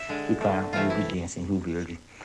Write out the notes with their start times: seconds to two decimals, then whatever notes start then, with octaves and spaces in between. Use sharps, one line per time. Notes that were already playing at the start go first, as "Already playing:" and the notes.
Already playing: E5
0.09 D3 G#3
0.41 D3 A3
0.73 C3 E3 A3 F4
0.90 E4